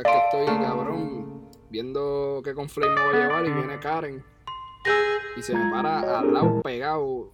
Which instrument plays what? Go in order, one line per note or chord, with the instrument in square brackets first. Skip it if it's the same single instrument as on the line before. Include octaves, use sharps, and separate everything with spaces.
[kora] A4 [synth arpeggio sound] D5 D7 [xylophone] F5 C6
[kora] C#3 A3 A#3
[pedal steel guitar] D#5
D5
B3
D5
D3
[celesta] C6
[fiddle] G#4 [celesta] E6 G6 A#6
[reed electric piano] G#3 F4 A#5 G#6
F#4 C#5 D#5
C4 D4 G4 G#4 A#4
A#2 E3 G#3 E4 A#4 A5